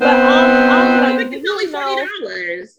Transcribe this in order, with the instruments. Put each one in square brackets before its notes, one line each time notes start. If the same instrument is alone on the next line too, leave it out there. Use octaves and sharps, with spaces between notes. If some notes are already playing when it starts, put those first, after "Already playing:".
[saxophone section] B3 C4 D#4 B4 C5